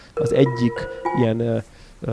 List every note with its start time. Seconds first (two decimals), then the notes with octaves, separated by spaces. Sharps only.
0.17 A#4
0.46 F4
0.76 C5
1.05 F4 G#5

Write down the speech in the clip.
az egyik ilyen